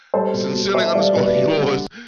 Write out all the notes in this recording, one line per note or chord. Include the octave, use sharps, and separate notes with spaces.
G3 A4 C5
B2
B2
B3 C5 E5
G3 D5 F5
B2 B4 D5
G3
D3